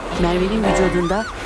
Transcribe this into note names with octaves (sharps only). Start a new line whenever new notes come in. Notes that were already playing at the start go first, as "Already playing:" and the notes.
F3 G#3 C5
D2 G2 B2 E3 F#3 D4 F#4 C5